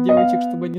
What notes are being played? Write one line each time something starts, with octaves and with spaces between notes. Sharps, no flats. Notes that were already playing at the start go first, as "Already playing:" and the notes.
Already playing: B3
D#5
F5